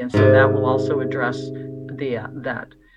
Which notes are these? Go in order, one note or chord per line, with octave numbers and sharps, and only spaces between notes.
G#2 C3